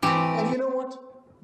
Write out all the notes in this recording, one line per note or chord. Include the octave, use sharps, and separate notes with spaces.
E3 A3 C4 G4